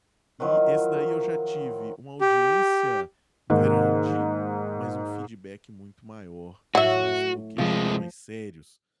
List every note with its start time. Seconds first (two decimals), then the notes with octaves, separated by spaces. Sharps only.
0.40 D#3 F3 F#3 E4
2.21 G4
3.50 G#2 D#3 A#3
6.75 A2 F#3 F#4 E5
7.58 C3 F3 G#3